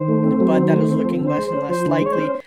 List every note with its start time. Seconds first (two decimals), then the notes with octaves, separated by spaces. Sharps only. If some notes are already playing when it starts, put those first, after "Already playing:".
Already playing: D#3 C5
0.08 A3
0.24 C4
0.40 F#3
0.57 D#3
0.73 A3
0.89 C4
1.05 F3
1.21 D3
1.27 C5
1.37 G#3
1.47 C5
1.53 C#4
1.69 F3 C5
1.86 D3 C5
2.01 G#3 C#5
2.13 C#4 C5